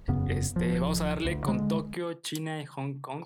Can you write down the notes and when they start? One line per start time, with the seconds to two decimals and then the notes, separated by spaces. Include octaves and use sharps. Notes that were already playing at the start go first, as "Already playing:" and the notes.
0.08 E1 F#2 C#3 B3
0.56 D1 F3
1.25 D2
1.44 D3 G#3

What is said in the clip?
Este, vamos a darle con Tokio, China y Hong Kong.